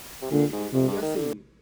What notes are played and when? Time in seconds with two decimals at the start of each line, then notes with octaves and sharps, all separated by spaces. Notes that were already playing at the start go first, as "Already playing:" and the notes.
0.22 C3
0.31 A#2 D3
0.52 G#2
0.73 F2 C3
0.88 G2
1.02 D#3
1.16 D3